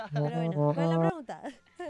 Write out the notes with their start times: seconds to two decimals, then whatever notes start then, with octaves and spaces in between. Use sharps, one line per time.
0.10 D3
0.31 E3
0.53 D3
0.75 E3